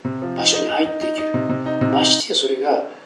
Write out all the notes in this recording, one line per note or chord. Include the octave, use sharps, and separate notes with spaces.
C3
F3
D#4
D#4
D#4
D#4
D#4
D#4
C3
C3
D#4
C3
D#4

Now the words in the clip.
場所に入っていける。ましてやそれが